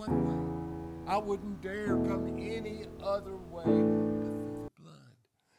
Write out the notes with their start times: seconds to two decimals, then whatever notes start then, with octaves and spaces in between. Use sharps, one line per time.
0.07 E2 C#3 E3
1.86 E2 B2 A3 E4
3.64 A2 E3 A3 D4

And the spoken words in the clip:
other way. I wouldn't dare come any other way but through the blood.